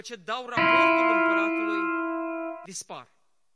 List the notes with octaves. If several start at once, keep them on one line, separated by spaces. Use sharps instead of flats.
E4 F4